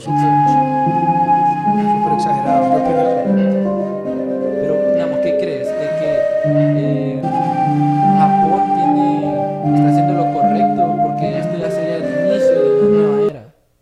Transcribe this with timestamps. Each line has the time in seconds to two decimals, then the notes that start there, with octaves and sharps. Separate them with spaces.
0.06 D3 G#5
0.46 C4
0.86 F3
1.25 F4
1.66 G#3
2.05 F4
2.45 C4 F5
2.62 F5
2.72 D#5
2.83 B4 G5
2.94 F5
3.04 D#5
3.15 D5
3.25 G3 C5
3.51 D5
3.65 F4
3.78 D#5
4.05 C4 D#5
4.16 D5
4.28 C5
4.40 G#4 D5
4.84 C4
5.24 G#4
5.64 F4 D#5
6.04 D5
6.44 D3
6.83 C4
7.23 F3 G5
7.32 G#5
7.41 G5
7.63 D3
8.03 G3
8.42 G4
8.82 D4 G#5
8.97 G#5
9.22 D5 G5
9.62 D3 F5
10.02 D4
10.42 G#3
10.81 F4
11.16 F5
11.21 F3 D#5
11.60 G4 D#5
12.00 C4 D5
12.28 C5
12.41 B4
12.54 G#4
12.81 G#3